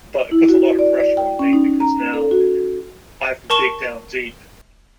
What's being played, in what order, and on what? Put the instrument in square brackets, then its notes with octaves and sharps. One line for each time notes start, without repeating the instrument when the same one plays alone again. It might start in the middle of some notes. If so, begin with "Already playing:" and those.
[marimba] E4
F#4
D5
D5
G5
C#4
D#4
A#5
A4
F#4
[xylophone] A#4 A5 C#6 E7 G7